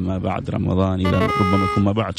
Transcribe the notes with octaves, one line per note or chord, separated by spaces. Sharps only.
D4
C#4
A3
G#4